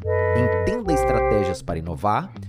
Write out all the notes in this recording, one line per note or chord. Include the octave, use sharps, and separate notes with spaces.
F#2 A4 B4 D#5
A#1 G4 C5 G5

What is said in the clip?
entenda estratégias para inovar,